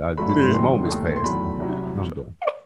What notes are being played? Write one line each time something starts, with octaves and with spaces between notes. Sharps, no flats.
G1 G2 F#3 A3 B5
B5
C6
E1 E2 C3 D#3 F#3 C6
D#2 D#3 A3
C6
E2 D#3 F#3 A3 B5
C2 C3 F#3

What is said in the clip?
I, this, this moment's passed. I'm done.